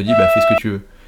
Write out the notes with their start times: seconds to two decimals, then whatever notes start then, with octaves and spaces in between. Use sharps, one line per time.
0.08 E5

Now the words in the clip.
dit bah fais ce que tu veux